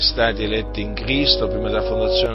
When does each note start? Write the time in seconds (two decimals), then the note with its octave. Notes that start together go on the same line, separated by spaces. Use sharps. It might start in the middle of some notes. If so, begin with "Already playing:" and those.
Already playing: D#3
0.09 G2
0.23 G2
0.38 G#3
0.53 B3
0.68 G#3
0.83 D#3
0.99 F#2
1.14 B3
1.29 G#3
1.44 F#4
1.59 C#4
1.73 A#3
1.89 F#3
2.04 F#4